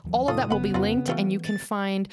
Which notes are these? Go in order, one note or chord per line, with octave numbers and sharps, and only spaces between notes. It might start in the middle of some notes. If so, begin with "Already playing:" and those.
D#2 E3 F#3
F2 A2 C3 D#3 F4 A4 D#6
F#1 C#3 B3 F#5 B5
F2 A#3 C4 F4 F#4 B4
E3 A3 C#4 F4 G4
A6